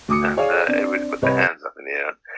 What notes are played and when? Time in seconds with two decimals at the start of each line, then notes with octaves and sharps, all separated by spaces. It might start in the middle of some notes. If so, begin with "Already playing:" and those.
0.08 D2 D6 D#6 C#7
0.37 G#4 C#5 D5 F5
0.68 C4 D4 D5
1.22 C2 B4 C#5 D#5 B5